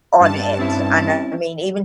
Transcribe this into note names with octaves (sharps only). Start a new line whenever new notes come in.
G2 A5
C4 C#4 E4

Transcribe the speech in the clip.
on it. And i mean even